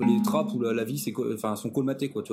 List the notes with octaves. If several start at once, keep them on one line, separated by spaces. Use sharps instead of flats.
G#3 A#3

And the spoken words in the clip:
les trappes ou la, vie, c'est, enfin, sont colmatées, quoi, tu